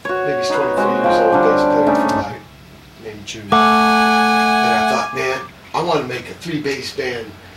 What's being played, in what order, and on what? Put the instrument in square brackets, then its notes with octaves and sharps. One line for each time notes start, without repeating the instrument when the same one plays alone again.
[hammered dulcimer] F#4 C#5
D#4 B4
G#3 C4 F#4
F3 G5
D3 G3 D4
A3 C#4 D#4
[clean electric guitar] A3 [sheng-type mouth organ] F#5 [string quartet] G#5 [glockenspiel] D6